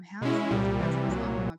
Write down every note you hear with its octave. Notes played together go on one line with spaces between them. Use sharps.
B2 G#3 C#4 E4
C2 A#2 G3
C3 E3 G3
C2 A#2 F#3